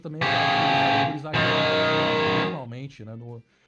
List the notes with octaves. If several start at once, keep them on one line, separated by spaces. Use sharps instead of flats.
C#3 G4
F#2 D#3